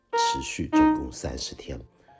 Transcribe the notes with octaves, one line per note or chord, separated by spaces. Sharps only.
A#4
D#4